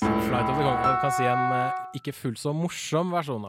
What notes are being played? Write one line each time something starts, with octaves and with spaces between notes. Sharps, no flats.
C#2 A2
F#4
E6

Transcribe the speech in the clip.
Ja, Flight of the Con jeg kan si en eh, ikke fullt så morsom versjon